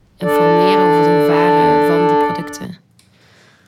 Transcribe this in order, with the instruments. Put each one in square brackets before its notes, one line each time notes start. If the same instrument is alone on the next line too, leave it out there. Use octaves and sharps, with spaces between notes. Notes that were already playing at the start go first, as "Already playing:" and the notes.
[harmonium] D4 A4 D5